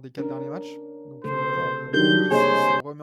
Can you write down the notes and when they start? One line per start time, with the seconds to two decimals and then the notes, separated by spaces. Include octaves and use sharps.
0.18 C#4 D4 A#4
1.24 C#3 A3 A4 C5
1.93 D#3 F#3 G3 D4 G4 G6
2.31 C3 A#3 G#4 C5 C#5 D#5